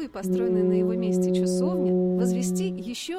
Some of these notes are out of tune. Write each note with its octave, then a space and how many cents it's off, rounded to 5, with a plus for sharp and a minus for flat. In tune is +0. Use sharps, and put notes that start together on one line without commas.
F#3 -25